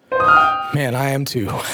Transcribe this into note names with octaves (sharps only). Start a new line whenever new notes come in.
C5
D#6
F6
G5